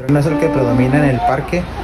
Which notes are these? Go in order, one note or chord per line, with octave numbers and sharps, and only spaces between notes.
D4
C4